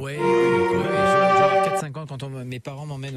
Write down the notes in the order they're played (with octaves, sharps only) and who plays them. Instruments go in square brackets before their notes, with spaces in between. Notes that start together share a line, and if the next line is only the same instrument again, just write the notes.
[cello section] F#3 [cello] F4 A#4
[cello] G4 D5